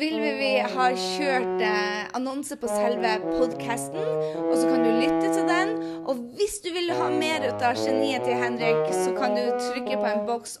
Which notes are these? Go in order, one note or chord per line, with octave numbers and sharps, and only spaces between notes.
A3
G#3
F#3
G#3
F#3
E3
C#3
D#3
E3
B2
G#2
A2
B2
D#3
F#3
G#3
B3
G#3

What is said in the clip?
vil vi, ha kjørt eh, annonse på selve podkasten, og så kan du lytte til den. Og hvis du vil ha mer av geniet til Henrik, så kan du trykke på en boks,